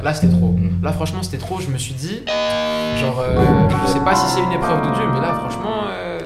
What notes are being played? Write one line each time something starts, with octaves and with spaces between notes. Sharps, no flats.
F#1 F3
A#3 D#5
B1 D3 C#4 F#4
F#4 A4
C2 C3 F#3 E4 F4
A3 A#3 D#4
D5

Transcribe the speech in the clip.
Là, c'était trop. Mm. Là, franchement, c'était trop. Je me suis dit, genre, euh, je sais pas si c'est une épreuve de Dieu, mais là, franchement, euh,